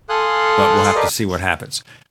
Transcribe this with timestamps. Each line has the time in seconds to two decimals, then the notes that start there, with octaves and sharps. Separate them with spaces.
0.09 A4 F5 G#5 C6 D#6 F#6
0.95 G4 A#4 B4 D5 D#5 F5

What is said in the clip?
but we'll have to see what happens.